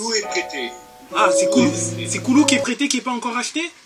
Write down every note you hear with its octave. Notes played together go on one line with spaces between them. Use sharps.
B4 D#5 F#5 A5
E4 F4 C#5 C#6
A2 F3 B3
C#4 A4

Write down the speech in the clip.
Est prêté Ah, c'est Koulou, c'est Koulou qui est prêté, qui n'est pas encore acheté